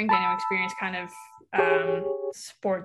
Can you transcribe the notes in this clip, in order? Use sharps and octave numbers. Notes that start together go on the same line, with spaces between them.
A5 B5 E6
G4 G#4 C#5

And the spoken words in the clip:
and getting experience kind of um, sport